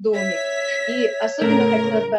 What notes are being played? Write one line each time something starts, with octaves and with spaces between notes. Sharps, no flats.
C#5 E5 B6
A2 C#3 A3 A#4